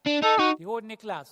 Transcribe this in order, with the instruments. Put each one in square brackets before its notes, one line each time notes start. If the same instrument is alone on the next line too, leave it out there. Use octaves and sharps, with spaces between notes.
[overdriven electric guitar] D4
[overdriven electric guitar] D#4 [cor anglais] A4
[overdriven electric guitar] D#4 [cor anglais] F#4